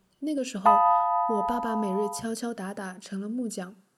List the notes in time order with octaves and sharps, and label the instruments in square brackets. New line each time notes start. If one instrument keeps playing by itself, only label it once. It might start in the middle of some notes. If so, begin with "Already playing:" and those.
[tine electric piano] F5 A5 B5 D#6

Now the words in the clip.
那个时候我爸爸每日敲敲打打成了木匠，